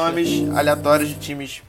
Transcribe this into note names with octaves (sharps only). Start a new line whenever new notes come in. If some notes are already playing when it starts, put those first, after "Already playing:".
G#1 G2 D#3 G#3 D4 F4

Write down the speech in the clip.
nomes aleatórios de times